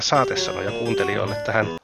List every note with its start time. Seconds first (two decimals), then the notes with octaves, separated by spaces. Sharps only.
0.15 G4
0.36 F#3
0.68 A#2
0.86 G4
0.98 F#4
1.13 A1
1.27 D4
1.62 E2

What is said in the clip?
saatesanoja kuuntelijoille tähän